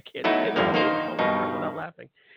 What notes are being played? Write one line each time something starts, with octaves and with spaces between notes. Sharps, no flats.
E3 F#3 A3 B3 D#4 E4
B1 E2 G2 D3 F3 A#3
D#3 A#3 D#4 C5
G2 B2 D#3 D#4